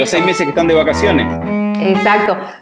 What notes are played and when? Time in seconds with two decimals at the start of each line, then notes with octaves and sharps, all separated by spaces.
0.16 A4
0.55 D2
0.88 E2
1.43 G#3
1.93 G#4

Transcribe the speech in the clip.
Los seis meses que están de vacaciones. Exacto.